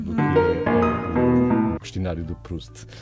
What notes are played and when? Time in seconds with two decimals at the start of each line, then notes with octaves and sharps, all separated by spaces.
0.18 D3
0.36 A#4
0.66 A#1
0.82 D#6
1.15 B2
1.50 A2